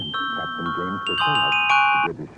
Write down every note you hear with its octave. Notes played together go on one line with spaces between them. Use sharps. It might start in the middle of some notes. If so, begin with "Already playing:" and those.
Already playing: G7
C#6 E6 G6
C#6 F6
F7
G#5 C6 D#6 G6 F#7
F7
D#7
G#5 C#6 F#6 D7